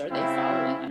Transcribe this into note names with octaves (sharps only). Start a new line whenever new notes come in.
C#3 C4 E4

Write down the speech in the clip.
are they following on